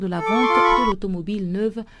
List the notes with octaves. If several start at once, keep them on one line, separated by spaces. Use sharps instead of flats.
A4
D6
C#6
C6 D6
F4
D6
B5 C#6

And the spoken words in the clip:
de la vente de l'automobile neuve